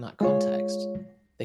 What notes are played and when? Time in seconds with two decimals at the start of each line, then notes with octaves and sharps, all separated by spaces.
0.21 G#3 F4 C#5